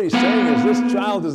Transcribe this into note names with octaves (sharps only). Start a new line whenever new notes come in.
A#3 B3 B4 F5 F#5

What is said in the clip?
he's saying is this child is